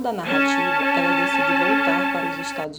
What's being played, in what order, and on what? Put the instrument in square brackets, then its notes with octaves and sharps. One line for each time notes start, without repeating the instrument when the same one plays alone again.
[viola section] C#4 A5